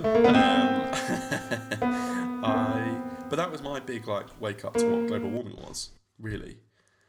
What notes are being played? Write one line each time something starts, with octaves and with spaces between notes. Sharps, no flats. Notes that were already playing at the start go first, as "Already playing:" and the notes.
A3
A#3
B3
C4
B3
C4
B3
A#3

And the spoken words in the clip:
um, I but that was my big like wake up to what global warming was really,